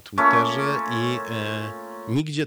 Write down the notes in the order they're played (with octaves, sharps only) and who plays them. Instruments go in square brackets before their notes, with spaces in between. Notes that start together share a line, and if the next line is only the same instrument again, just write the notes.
[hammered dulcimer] A3 A#3 C#4 F4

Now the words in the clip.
Twitterze i e, nigdzie